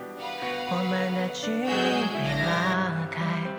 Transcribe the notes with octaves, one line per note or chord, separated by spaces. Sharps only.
B4 F5 F#5
F#3 G#3 G#4 G#5 E6 G6
A#1 D4 F5 A#6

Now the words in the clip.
我们的距离被拉开。